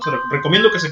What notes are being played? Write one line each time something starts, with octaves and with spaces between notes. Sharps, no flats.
C6 D#6 G6
G#6